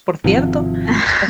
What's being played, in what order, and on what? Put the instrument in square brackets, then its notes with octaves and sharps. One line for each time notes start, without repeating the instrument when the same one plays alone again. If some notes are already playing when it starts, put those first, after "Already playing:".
[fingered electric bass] G#1 C3 F3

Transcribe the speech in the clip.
por cierto,